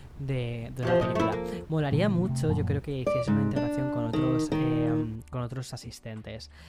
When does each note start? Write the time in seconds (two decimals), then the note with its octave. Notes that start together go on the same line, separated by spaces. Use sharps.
0.83 E2 C3 F3
1.01 C3 D#4
1.15 A3 E4
1.32 A#3
1.92 A#2 D3 E3 F#3
2.25 C3 A3
2.48 F#2 A#2 F3 F#3
3.07 D5
3.28 G#2
3.56 D4
4.13 D#3
4.52 D#3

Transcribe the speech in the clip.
de, una película. Molaría mucho, yo creo que hiciese una integración con otros, eh, con otros asistentes